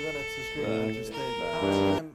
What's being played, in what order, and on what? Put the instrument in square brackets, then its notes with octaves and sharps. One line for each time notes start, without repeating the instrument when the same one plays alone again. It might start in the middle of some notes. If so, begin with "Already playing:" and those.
Already playing: [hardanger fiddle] A4
[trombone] A2
[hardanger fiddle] A#4
[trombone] G2